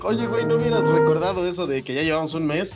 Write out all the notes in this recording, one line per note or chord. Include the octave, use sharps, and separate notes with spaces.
A#2 A#3 G#4
A#4
A#4
D#3 A#3
D#3 C4 A#4
A#4
A#4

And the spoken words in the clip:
Oye, güey, ¿no hubieras recordado eso de que ya llevamos un mes?